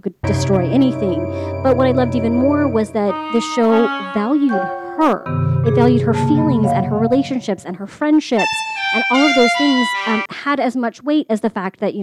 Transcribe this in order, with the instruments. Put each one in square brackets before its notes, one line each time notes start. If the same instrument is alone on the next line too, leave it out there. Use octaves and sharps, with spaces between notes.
[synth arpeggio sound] F#2 C3 D#4 E4 C#5 D7
[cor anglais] D#4
C#4
[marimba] F4 C#5 F#5 G5 C#6 G6
G2 C3 D#3 B3
A#2 G#4
C#3 A#3 A5
F#3 D#5 B5
C#5 D#5 F5 F#5
[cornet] A5
G5
F5
B5
G3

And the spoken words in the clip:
could destroy anything. But what I loved even more was that the show valued her it valued her feelings and her relationships and her friendships, and all of those things um, had as much weight as the fact that you